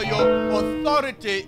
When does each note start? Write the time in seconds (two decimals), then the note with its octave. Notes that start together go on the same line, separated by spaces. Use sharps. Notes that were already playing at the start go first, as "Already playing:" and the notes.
0.04 C#3 G#4 G5
0.19 A3 D#4 B4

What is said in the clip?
your authority